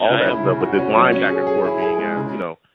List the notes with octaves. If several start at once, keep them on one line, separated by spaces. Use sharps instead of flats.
C#3
E4
C#3
F#4
C#4
F#3
C#4
G#4
G#4
E4
G#4
G#3
C#3